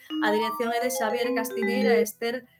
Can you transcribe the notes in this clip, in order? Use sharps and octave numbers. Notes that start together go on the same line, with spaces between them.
D#4
A#5
D6
F5
C5
G#5
B4
C4
G4
G#3
A#4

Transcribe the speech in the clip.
A dirección é de Xavier Castiñeira e Esther